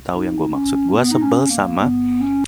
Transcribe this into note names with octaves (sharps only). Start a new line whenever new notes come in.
D#4
C#4
B3
D#4
C#4
A#3
B3
C#4